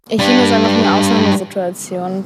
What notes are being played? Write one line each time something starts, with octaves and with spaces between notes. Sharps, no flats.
G3 D4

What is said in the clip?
Ich finde es einfach eine Ausnahmesituation.